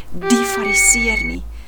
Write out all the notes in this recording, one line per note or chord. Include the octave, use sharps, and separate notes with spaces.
G4
C#7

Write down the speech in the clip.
die fariseer nie,